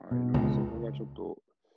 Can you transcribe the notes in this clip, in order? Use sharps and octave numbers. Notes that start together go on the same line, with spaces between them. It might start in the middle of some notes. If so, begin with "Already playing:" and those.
B2
C#2